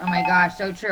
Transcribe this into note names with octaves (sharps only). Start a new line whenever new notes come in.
A5
F#5
A5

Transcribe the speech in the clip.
Oh my gosh. So true.